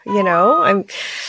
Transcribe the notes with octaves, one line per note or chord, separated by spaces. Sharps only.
B5
C6
D#6